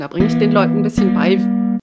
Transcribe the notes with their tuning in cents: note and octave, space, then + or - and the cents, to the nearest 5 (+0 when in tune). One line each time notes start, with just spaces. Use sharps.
E3 +0 A#3 +40
G3 +0 A#3 +30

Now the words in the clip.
Da bringe ich den Leuten ein bisschen bei,